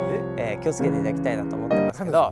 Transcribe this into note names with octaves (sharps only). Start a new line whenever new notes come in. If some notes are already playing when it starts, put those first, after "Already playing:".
Already playing: C2 C3 F3 C#5
C#2 C#3 E3
D3 G3 A#3 D#5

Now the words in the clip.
え？えー、気をつけていただきたいなと思ってますけど。